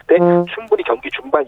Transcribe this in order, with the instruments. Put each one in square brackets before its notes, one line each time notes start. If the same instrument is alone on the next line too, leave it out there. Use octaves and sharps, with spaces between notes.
[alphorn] F3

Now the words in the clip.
때 충분히 경기 중반